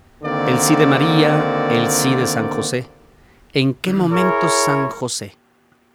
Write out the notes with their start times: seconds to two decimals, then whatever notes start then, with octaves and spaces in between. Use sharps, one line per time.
0.23 D3 D#3 A#3 C4 F#4 D5
4.12 E4 G#4 A#4 C#5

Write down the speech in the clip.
El sí de María, el sí de San José. ¿En qué momento San José